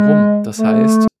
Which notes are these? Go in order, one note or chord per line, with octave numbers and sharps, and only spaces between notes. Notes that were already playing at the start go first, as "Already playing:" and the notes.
Already playing: G#3
A3